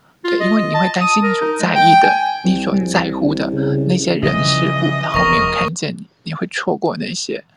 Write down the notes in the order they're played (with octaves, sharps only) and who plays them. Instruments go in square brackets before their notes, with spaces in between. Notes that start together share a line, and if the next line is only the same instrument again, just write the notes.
[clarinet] F4
D#5
A5
D#6
A#4
D#4
G#3
G5
G#5
[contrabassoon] C2
[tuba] C#3
[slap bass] C#3 F3 G3 [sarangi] E3 [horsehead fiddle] D#5
[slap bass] F1 E2 [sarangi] A#4 [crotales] C#6 D#6 A#6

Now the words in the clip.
对，因为你会担心你所在意的、你所在乎的那些人事物，嗯、然后没有看见你，你会错过那些。